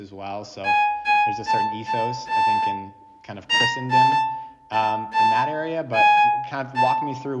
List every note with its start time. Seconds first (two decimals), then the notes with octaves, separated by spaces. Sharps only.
0.65 G#5
1.05 G#5
1.47 A5
1.87 A5
2.28 A5
3.50 A#5
3.90 A5
4.73 A5
5.13 A5
5.94 G#5
6.76 A5